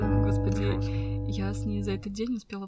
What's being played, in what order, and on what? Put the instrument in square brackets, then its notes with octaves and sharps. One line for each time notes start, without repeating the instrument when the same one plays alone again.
[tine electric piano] A1 G#2 D4 B4 D#5 G#5